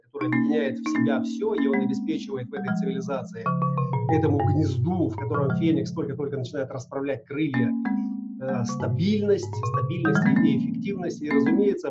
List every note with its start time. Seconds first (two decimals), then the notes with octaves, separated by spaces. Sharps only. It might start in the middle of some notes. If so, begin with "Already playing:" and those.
0.21 D#4
0.33 A#3 C#4
0.86 D#4
0.95 A#3 C#4
1.58 A#3 C#4
1.73 G#3 C4
2.57 G3
2.68 F3 G#3
3.46 C#3 F3
3.62 C#3
3.78 C3
3.93 A#2
4.09 G2
4.25 G#2
4.40 G2
5.18 A#2
5.34 C#3 F3
5.50 F3 G#3
7.54 A#3 C#4
7.85 G#3 C4
8.49 G3 A#3
8.69 C#3
8.80 G#2
9.42 G#2
9.53 A#2
9.63 C3
9.74 C#3
10.05 D#3 G3
10.15 F3 G#3
10.22 A#3
10.26 G#3 C4
10.36 A#3 C#4
11.31 A#3 C#4
11.46 G#3 C4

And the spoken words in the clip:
который объединяет в себя все, и он обеспечивает в этой цивилизации этому гнезду, в котором Феникс только-только начинает расправлять крылья, стабильность, стабильность и эффективность. И, разумеется,